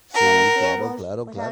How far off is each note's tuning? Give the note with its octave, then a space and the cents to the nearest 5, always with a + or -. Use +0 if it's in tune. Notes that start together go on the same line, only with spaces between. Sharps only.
A#4 +0 F#5 +20